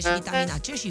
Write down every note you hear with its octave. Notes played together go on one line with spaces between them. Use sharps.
F3
C4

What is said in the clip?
și vitamina C și